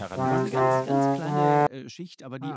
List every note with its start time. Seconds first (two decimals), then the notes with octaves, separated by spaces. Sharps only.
0.16 C3
0.53 C3
0.88 C#3
1.24 D3